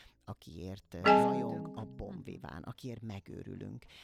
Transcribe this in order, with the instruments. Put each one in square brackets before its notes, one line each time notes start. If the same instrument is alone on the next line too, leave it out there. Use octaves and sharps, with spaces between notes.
[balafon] G3 C4 G#4 D#5 G#5 A5